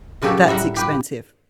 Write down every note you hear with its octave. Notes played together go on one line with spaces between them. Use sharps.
A#2 C#3 F#3 G4 A4
A2 G3 E5 F#5 A#5
G4 B4